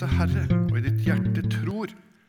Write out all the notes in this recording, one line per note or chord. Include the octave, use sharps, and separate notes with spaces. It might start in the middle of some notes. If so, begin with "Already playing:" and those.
Already playing: C3
F2
C3
A2 F3
A2
A2
A2 F#3
A2
A2